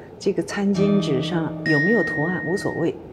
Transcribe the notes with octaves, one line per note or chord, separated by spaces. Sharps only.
E3 D#4 D5
A#6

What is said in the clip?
这个餐巾纸上有没有图案无所谓，